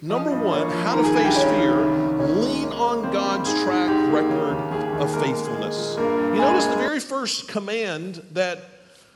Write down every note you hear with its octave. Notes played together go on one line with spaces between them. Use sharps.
F3 D#5 D#6
G2
A#3 C#5 C#6
F3
D#3 A#4 A#5
G#4 G#5
G2 G#4 G#5
G4 G5
G2 C#4 C#5
D#3
C2
C2
A#2 C#4 C#5
G#3
A#3
A#3
C#3 C4 C5
G3
G#2 G#4
G#2
G#2 G4
A#3
C#3
D#2
D#2 G#4
D#2
G#3 A#3 A#4
A#3 A#4
G#3
G#4
G#3
A#2
G2 A#3 A#4
G2
G#3 G#4 G#5
G#3